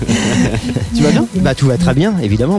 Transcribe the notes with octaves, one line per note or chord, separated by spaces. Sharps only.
A#3
B3
B3
A#3
A3
A#3
F#3
F3